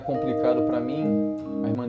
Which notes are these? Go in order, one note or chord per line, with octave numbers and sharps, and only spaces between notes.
F5
D#4 A#4 D#5
D#4
G#3
C#4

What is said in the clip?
complicado para mim. A irmã